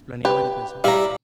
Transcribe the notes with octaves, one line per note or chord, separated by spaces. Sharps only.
G4 B4
G3 E4 F5 A#5